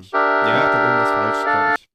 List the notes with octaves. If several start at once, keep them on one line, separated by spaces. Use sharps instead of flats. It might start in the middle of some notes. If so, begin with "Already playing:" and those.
D4 G4 A#4 E5
D4 A4 D5 F5